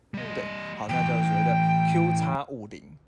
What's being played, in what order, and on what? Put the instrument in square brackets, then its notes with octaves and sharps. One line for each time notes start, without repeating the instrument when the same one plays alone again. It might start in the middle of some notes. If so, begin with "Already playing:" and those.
[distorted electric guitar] G3 D#5
[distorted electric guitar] A2 E3 [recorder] G5